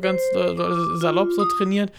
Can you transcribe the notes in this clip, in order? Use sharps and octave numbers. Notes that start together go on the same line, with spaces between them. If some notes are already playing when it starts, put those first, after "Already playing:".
C5
D6
F4
D#6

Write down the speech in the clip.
ganz äh, salopp so trainiert.